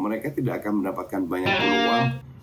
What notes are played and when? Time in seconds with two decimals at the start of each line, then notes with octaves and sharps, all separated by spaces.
1.46 G3
1.53 F#3
1.59 A#3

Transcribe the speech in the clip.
Mereka tidak akan mendapatkan banyak peluang